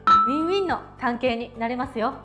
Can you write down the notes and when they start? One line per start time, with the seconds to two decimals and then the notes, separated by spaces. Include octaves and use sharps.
0.07 E6